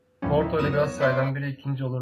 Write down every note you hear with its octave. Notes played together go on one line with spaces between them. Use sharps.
D#2 A2 E3 F3 G3 C#4
D#4 E4
G2 F#3 B3 A#4 D#6 E7
B3 C#5
B4 C#5 D5 E5 C6 D6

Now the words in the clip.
Porto ile Galatasaray'dan biri ikinci olur.